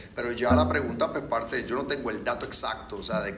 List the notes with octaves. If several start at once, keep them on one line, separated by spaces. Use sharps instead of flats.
F2 B3